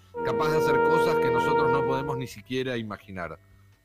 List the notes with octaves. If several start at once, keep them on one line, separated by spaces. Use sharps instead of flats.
E2 A#4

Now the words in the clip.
capaz de hacer cosas que nosotros no podemos ni siquiera imaginar.